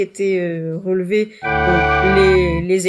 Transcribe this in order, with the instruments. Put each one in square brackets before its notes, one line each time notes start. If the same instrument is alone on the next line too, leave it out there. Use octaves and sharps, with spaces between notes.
[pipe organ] D2 B5 [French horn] A2 [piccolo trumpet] F#5 [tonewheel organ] G5 D6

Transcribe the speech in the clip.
étaient euh, relevés. Donc les, les